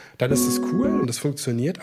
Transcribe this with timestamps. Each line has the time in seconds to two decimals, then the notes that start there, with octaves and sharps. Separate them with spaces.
0.30 G#3 B3 F#4 C#5
0.84 G#3 B3 F#4 C#5